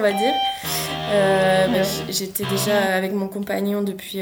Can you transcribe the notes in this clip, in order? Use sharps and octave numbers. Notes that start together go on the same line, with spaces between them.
G5
D#2
C2
A3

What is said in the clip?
va dire. Euh, bah, Ouais. j- J'étais déjà avec mon compagnon depuis...